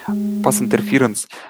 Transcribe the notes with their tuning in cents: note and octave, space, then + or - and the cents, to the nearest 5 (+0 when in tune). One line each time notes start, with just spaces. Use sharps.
G#3 +0 G4 -10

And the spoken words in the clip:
пас интерференс